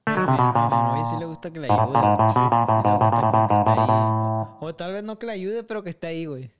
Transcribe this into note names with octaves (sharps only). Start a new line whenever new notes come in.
A3
F#3
C3
B2
A#2
A#2
G#2
A2
A#2
G#2
A2
B2
A#2
A2
G#2
A2
A#2
A2
A2
G#2
A2
A2
A2